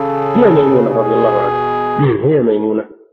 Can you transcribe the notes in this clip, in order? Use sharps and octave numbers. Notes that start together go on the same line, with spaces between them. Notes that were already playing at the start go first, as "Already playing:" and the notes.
Already playing: C#3 A4
B2 G#4